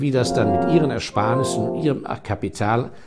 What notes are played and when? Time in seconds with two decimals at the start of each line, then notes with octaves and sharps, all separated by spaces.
0.16 F2 C#3 F#3 A#3 F5
1.13 F2 C3 F3 A#3 C5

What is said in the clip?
wie das dann mit ihren Ersparnissen und ihrem Kapital